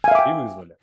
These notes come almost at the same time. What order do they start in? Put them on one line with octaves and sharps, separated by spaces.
G#5 F5 E5 D6 G5